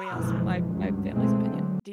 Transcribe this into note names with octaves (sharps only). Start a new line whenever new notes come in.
F#1 B1 B2 E3 F3 G#3
C#2 G2 C#3 F#3
B2 E3 G#3 A3 C4
D3 F#3 G#3